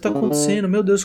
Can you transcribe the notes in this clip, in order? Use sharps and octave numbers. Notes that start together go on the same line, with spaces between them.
G#2
C#3
B2
D3